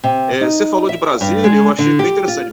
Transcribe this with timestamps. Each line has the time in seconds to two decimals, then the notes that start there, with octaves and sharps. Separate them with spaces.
0.04 C3
0.41 D#4
0.89 E5
1.21 G2
1.44 G#3
1.78 D3
1.99 G4
2.28 F4